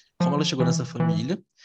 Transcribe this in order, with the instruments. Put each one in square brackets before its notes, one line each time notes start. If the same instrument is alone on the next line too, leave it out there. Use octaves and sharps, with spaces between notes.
[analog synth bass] F3
E3
E3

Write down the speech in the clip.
como ela chegou nessa família,